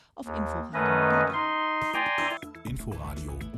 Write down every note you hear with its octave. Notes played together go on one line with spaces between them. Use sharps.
D#2
F#2 D#3 A3 C#4 B4 D#5
D#4 C6
D5 G5 G#5 A#5 C6